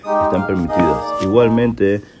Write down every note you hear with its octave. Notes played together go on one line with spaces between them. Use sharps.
G#3 D#4 G4 D#6
F5
A#3 D#4 G#4 D#5
D5
G#3 D#4 G#4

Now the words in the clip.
están permitidas. Igualmente,